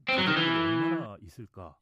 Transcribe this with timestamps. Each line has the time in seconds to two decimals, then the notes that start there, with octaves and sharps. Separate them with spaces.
0.08 C4
0.18 F#3
0.27 D#3
0.37 E3